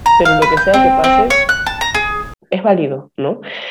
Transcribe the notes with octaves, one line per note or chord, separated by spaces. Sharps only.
A#5
F5
B4
G6
C4
C4
C#5
F#6
A5
A#5
G#4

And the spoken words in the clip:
pero lo que sea que pase, es válido, ¿no?